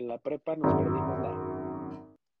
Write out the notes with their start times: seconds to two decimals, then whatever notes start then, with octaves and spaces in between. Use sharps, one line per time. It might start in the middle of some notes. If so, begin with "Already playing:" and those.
0.64 G#1 F#2